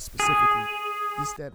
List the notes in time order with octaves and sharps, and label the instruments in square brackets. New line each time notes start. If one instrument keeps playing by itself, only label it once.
[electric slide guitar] G#4